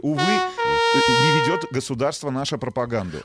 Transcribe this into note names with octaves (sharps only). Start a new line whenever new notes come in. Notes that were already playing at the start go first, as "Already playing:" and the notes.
F#4
A#4